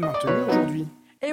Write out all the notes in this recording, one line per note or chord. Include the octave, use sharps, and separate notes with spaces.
D#5
D5
B2 B4 C#5
F#3 B3 D#4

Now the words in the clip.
maintenue aujourd'hui. Et